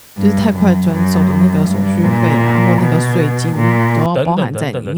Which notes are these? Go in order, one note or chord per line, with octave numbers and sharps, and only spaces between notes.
G2
F#2
F#2
G2
A#2
B2
A#2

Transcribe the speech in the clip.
就是太快转手的那个手续费啊，或那个税金都要包含在里面。